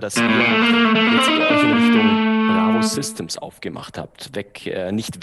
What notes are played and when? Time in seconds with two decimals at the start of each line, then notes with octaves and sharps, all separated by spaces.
0.17 A#2
0.28 A2
0.40 A#2
0.51 A3
0.62 A#3
0.73 A#3
0.85 A3
0.95 A3
1.07 A#3
1.17 C4
1.28 D#4
1.40 D#4
1.50 D4
1.73 A#3
1.96 A3